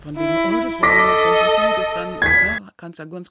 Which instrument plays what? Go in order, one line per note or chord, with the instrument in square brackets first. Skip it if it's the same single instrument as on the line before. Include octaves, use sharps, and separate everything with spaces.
[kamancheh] E4
[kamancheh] A4 D#5 [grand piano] D6 A#6 B6
[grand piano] G#6 B6